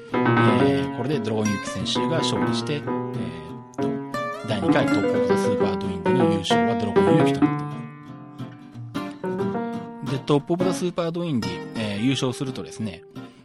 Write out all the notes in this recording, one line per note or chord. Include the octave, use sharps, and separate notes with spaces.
B2
A#2
A#2
B2
C#3
B2
B2
B2
A#2
B2
C#3
E3
D3
C#4
D4
B3
B3
G3
B3
G3
F#3
E3
A#3
G3
E3
C#3
D3
F#3
G3
A#3
C#4